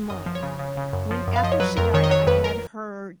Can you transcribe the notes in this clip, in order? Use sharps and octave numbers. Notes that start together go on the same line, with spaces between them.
F#2 D#5
F3
C#5
C#3
C#3
C#3
F#2
F3
F#2
F5
F3 D#5
C#5
F#3 B4
F2 A#4
D#3 C#5
D#5
F#3 C#5
F2 B4
A#4